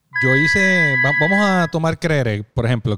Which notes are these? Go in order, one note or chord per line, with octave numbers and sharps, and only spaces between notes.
B5 G#6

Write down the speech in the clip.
Yo hice. va- vamos a tomar Creeré, por ejemplo.